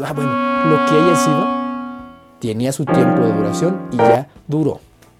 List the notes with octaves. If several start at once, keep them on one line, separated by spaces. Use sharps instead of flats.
B3 C#4
D#3 F3 G3 C#4
A3 E4 A#4 D5 G5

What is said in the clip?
Ah, bueno, lo que haya sido, tenía su tiempo de duración y ya duró.